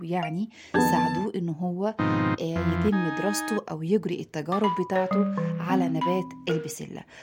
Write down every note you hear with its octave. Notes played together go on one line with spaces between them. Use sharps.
F5 D7
F2 D#3 B3 D4 G4 G#4 A5 G#6
G#2 B2 D#3 F3 C4 D#4
F2 E3 F3
D#4 G#5
D6
B5
C#5
G3
E3
C4
B5
A#4